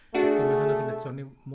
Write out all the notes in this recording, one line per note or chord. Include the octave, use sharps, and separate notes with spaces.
A3 D4 F#4 G#4